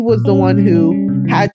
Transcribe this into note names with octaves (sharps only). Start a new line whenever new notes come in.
A#2
C#4
A#2
G3
C#4
G3
C3
E3